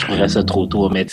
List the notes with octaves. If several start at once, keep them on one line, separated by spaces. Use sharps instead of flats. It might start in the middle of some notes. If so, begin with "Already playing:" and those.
E2 E3 G3 A#3 E4
F#2
E2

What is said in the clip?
trouverais ça trop tôt. Mais tu